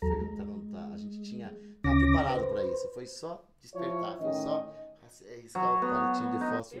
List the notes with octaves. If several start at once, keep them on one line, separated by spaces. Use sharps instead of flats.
D#2 F#3 A4 A#5
G#3
D2 C#3 C#4 D6 A#6
B4 C5
F3 E4 C#5
A2 D#3 C#4 D#5
F#3
B3
D#4